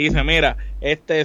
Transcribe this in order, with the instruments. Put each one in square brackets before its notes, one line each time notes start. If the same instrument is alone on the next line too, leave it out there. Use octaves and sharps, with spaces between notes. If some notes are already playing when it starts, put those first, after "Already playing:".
[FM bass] G1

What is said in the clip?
dice, mira, este